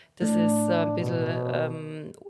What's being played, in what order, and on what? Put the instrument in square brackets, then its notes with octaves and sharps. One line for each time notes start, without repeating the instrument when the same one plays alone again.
[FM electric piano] A2 [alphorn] D4
[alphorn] B2